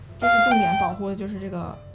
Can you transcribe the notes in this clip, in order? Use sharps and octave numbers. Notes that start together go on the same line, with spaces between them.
F5
G5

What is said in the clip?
就是重点保护的就是这个